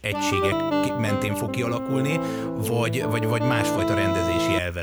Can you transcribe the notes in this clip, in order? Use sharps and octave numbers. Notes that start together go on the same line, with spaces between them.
G2 D4
G2 G4
D4
D3 E4
G2 D4
D3 D4
G2 C4
G2 D4
A2 C4
A2
A2
E3
A2
E3
A2
E3
A2 D4
A2
A2 D4
E3
A2 E4
E3
A2
E3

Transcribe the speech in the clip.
egységek mentén fog kialakulni, vagy, vagy, vagy másfajta rendezési elve